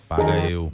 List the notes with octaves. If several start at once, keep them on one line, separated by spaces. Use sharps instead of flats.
D#3 G#4 D#5 A#5